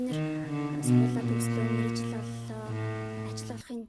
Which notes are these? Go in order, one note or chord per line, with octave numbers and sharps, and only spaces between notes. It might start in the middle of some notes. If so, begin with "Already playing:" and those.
D#3
D3
B2
A#2
A2